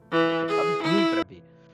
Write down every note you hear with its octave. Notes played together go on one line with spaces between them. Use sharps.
E3
G#4
E4